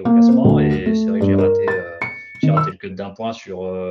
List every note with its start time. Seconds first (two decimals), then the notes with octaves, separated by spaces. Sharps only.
0.05 A#3
0.29 C4
0.44 D2
0.86 A3
1.21 G2
1.38 A#4
1.68 A6
2.02 C#7
2.43 D#3
2.57 E6